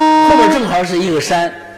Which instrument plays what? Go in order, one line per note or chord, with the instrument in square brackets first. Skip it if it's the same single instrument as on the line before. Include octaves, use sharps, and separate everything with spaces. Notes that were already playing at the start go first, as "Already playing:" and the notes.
Already playing: [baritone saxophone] D#4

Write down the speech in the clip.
后边正好是一个山。